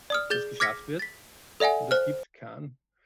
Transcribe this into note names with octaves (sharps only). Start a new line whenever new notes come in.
D5 D#6 F6
G#4 G6 A6 G7
D6 F6 G#6 A#6 B6 C#7
A6 B6
A4 D5 E5 F#5 G#5
C5 F6